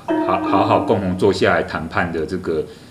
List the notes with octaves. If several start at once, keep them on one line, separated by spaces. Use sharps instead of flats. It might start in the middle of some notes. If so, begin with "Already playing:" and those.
D#4 F4 C#5 E5 A#5
D4 A4 A#5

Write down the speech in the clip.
好好好共同坐下来谈判的这个，